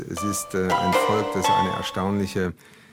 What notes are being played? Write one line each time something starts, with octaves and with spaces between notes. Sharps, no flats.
D5
G4 F5 B5
D4 A#4 C5 F#5
C#4 A5 C#6